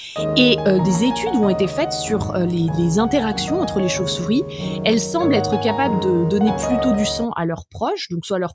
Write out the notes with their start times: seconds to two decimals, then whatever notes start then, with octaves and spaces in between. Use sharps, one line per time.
0.16 D#2 D#3 G#3 C#4 D#5
0.58 G#5
0.79 A#1 A#2 A#3 C#4 A#5
0.95 A#5
1.11 G#5
1.27 F#5
1.42 D#2 C#3 G#3 C#4 D#5
1.64 D#5
1.84 F#5
2.05 G#1 G#2 F#3
2.68 C#2 C#3 F#3 G#5
3.01 F#5
3.16 G#5
3.32 G#1 F#2 F#3 A#3 F#5
3.48 D#5
3.63 G#5
3.79 C#5
3.94 D#2 C#3 G#3 C#4 C#5
4.59 F#1 F#2 D#3 F#3
5.20 G#2 D#3 A#3 C#5
5.36 F#5
5.52 G#5
5.68 A#5
5.84 F#2 D#3 G#3 C#4
6.41 F#5
6.47 C#2 C#3 F#3 A#3 C#4 G#5
6.63 D#5
6.71 F#5
6.79 D#5
6.94 D#5